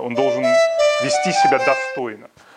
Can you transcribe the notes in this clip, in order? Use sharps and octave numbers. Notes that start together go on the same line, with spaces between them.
D5
E5
D5
F#5
G5
C5